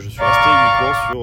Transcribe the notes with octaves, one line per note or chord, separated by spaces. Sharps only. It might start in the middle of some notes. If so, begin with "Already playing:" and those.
D5 F5 A#5 C#6